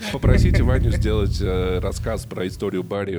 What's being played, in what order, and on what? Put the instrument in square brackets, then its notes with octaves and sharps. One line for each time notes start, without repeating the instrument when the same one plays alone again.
[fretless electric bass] D#1 A1